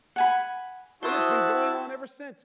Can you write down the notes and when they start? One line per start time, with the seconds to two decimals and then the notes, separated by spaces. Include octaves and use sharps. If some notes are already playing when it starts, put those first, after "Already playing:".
0.16 F#5 G#5 B5
1.03 E4 F#4 C5 A5 C6 D#6